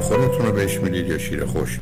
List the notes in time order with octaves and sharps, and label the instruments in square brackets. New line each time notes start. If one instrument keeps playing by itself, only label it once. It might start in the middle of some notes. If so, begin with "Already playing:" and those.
Already playing: [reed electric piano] G2 D3 F#3 C5
B4
A2 E3 G3
C#2 B2 F#3